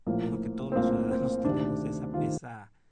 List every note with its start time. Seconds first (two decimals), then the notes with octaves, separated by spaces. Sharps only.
0.07 A#1 A2 F3 A#3
0.72 C4
0.75 A#1 A2 F3 A#3
1.11 C4
1.45 D2 C3 D#3 D4
2.14 C3 D#3 F4